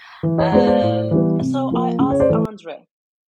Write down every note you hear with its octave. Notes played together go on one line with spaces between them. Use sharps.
E3
C#5 D#5
G#3 B3 C5 D5
C5 D5
A2
E3 G3 B3
C3
F3 A#3
C#3
C#5
C5 D5
E3 A3